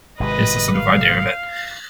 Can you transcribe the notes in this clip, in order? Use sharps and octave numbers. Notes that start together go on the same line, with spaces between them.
G#1 C3 G#3 B4 D#5
F5